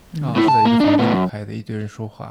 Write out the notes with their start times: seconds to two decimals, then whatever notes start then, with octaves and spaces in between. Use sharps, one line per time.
0.36 A2 E4
0.48 A5
0.65 A#3
0.80 D4 D#4
0.99 A2 B3
1.13 F#2